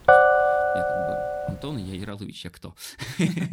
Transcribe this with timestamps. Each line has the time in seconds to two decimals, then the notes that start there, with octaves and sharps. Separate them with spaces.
0.08 C5 D5 F#5 D6 F#6